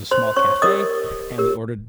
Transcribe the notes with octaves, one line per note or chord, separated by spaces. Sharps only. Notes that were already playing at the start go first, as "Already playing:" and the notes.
C5 C6
C#5 C#6
G4 A#4 C#5 D#5 D#6
G4 A#4 C#5